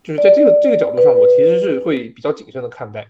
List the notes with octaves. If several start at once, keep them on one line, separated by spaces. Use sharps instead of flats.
D5
B4